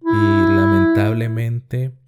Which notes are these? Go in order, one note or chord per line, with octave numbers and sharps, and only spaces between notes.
E4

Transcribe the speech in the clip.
Y lamentablemente,